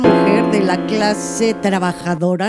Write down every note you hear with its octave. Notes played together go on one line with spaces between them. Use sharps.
F3 C4 C#4 E4 G#4 B4